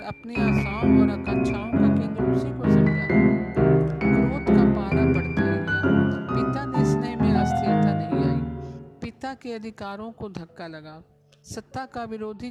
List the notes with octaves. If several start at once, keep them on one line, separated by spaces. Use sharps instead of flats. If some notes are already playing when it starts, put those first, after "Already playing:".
Already playing: D7
C#2 C#3 F#3 D#7
D7
C#7
D7
F2 C3 F3 G#3
C2 A#2 F#3 D#7
D7
F#2 C#3 E3 G#3
C2 B2 F#3
F2 C3 D#3 G#3
B6
D2 C3 F3 G#3 C7
C2 C3 D#3 F#3
C#2 C3 E3 C#7
C#2 C3 F3 G#3
E2 C3 E3 D7
D7
G2 E3 G3 G#6
F#6
F#2 C#3 F3 G#3 F6
C2 B2 G3 D#6
D2 D3 G3 A5
E2 B2 G#3 G#5
F#5
F5
G#2 D#3 G#3 F5
D#2 C#3 F#3